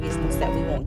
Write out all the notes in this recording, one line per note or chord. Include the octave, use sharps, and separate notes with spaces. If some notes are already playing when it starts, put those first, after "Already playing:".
Already playing: G2
E3
C#4
A#5
C#4